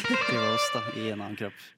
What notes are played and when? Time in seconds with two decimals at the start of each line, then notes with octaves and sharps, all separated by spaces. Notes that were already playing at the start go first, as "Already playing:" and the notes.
0.05 A#4
0.14 C5
0.22 D5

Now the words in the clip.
til Rose, da, i en annen kropp.